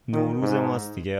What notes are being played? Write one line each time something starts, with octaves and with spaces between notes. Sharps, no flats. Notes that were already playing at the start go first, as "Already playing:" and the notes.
D#3
G#2